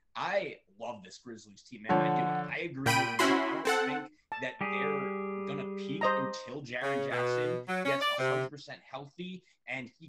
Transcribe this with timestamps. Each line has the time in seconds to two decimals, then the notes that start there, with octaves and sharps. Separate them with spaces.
1.89 D3 F3 C#5 F#5
2.86 A#2 G5 B5 D7 D#7
3.19 C#4 E4 F#4 B5 C6
3.65 C4 A4 F#5
4.32 A5
4.61 G3 G4 G#4
6.01 C5 D#5 A#5
6.82 C#3
7.11 B2
7.68 F#3
7.85 C#4
8.01 D5
8.18 C3